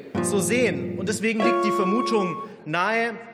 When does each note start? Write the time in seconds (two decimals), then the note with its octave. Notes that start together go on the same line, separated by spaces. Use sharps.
0.15 G2 A#2 F3
1.40 F4 C#5 E5 C#6